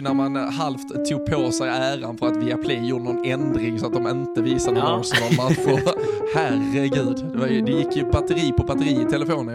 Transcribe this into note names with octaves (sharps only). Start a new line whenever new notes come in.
C#4
D4
E4
D#4
F4
F4
D#4
E4
F4
E4
F4
F#4
G4
F#4
F#4
G4
A4
G#4
A4
G4
C#4
C4
C#4
C4
A#3
A3
B3
E4
F4
F#4
F4
F4
F#4
F4
C#4
D4
D#4
E4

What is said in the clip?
när man halvt tog på sig äran för att Viaplay gjorde någon ändring så att de inte visade någon ja. Arsenal-match. Herregud, det, ju, det gick ju batteri på batteri i telefonen.